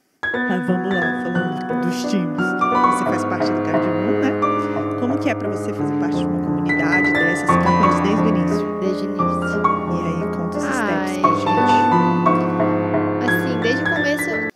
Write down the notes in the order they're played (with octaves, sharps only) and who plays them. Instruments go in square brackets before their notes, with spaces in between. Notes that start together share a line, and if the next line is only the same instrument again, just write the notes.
[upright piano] G#6
B3 A6
F#3
A6
B3 G#6
F#3 F#6
B3
D4
F#3 F6
D6
B3 B5
C#6
G#2
G#2
G#2
G#3
D4 D6
G#2
G#2
G#3
D3
F2
D3
B6
D3
B6
B6
D4 A6
F2 C#6
B5
D4 C#6
F2
G#3
D4
F2 D6
F6
G#3
C#6
F2
G#3
D4
D4
G#2 C#6
A5
B3
A5
F3 B5
G#2 C#6
G#2
G#2
F3 G#6
F3 A6
G#6
D4 A6
B6
A3 B6